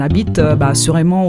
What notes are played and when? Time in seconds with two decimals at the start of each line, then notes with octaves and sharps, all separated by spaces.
0.10 F2
0.27 G2
0.39 G2 A#2
0.50 A2 C3
0.62 A#2 D3